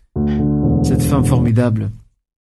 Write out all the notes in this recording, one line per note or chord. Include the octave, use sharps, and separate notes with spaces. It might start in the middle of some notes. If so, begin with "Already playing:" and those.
D2
D3
E1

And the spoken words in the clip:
cette femme formidable,